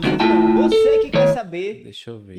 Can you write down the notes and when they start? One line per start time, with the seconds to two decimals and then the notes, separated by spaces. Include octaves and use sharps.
0.04 C#2 G2 D#3 G#3 F#4
0.20 A3 E4 F4 G5 A5
0.72 A4
1.14 A2 D#3 C#5